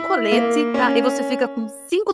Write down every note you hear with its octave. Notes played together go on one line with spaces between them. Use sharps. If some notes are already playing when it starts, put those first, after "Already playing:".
Already playing: E4
A#3
C#4